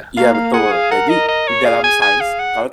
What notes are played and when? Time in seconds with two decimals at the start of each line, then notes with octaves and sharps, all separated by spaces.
0.17 A#3 F5
0.35 F5
0.54 G#4 F#5
0.72 F5
0.91 A#4 F#5
1.09 D#5
1.28 D#5
1.47 C#5
1.65 G#4 F5
1.84 G#5
2.02 G#5
2.21 F5
2.40 F#5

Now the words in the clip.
ya. Iya betul. Jadi di dalam sains kalau